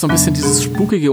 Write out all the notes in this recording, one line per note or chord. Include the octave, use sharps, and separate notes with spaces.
F2 C#3 F#3 B3 D4
B2 G#3 D4 G#4
A3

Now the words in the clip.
so ein bisschen dieses Spukige